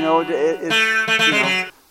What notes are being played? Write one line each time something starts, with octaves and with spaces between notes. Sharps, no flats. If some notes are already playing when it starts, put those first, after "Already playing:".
Already playing: F#3
A3
A3
A3
G#3
F#3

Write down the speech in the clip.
know, it's you know,